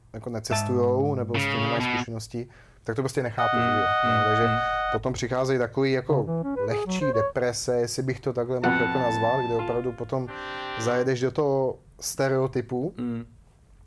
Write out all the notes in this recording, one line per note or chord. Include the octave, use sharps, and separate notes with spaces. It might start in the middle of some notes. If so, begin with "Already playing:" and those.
G#2 E5 A5
C#3
B2
D#5 F#5
C#3
E3
C#4
B4
G#4
F#3
C5
C#5
F2 B2 B3 F#5 A5
F4
C4 D4 G4